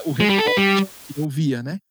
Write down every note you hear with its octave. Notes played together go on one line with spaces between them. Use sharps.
G#3
G3
A4
B4
G3